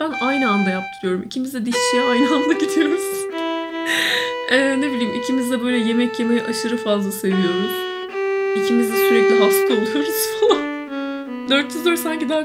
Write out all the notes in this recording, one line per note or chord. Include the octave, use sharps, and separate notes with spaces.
G5
B4
G4
E4
E4
B4
B4
A4
F#4
G4
G4
A4
D4
C#4
B3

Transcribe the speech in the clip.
ben aynı anda yaptırıyorum. İkimiz de dişçiye aynı anda gidiyoruz. Eee, ne bileyim ikimiz de böyle yemek yemeyi aşırı fazla seviyoruz. İkimiz de sürekli hasta oluyoruz falan. 404 sanki daha